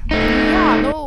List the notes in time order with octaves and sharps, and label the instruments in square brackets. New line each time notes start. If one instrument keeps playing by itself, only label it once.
[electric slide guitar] A3 D#4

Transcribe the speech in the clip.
Jā, nu,